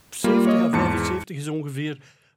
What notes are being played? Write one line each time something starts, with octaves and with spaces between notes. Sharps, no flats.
G3 A#3 F4
A#3 C#5 D#5
E2 G#2 A5 C#7